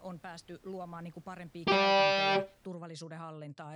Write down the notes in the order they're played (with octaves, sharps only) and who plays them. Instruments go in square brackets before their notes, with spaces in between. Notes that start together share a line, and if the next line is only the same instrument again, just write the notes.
[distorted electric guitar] G4 D5